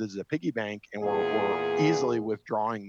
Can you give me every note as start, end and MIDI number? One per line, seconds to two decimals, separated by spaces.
1.03 2.37 40
1.03 2.37 46
1.03 2.37 68